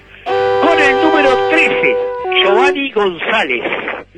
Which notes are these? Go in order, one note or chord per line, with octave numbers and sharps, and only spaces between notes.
G4 B4
F#4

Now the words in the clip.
Con el número 13, Giovanni González.